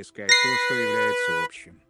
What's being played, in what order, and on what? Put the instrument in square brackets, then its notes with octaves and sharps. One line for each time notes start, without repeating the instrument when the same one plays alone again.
[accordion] B4 [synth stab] A#6 C7